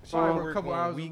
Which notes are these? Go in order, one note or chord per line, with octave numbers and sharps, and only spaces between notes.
E3